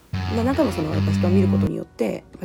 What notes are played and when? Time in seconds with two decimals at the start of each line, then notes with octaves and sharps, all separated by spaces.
0.14 F#2
0.53 F2
0.92 G2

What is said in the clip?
何回もそのやっぱ人を見ることによって